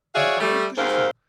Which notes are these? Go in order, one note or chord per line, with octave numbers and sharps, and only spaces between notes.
F#4 G#4 C#5 D5 E5 F5
G3 A3
D#2 G#2 C4 A#4 C5 F5